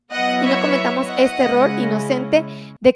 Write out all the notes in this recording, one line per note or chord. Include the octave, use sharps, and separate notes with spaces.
F#3 B3 E4 D#5 F#5
C#5 E5
D#5 F#5
C#3 G#3 C#4 E4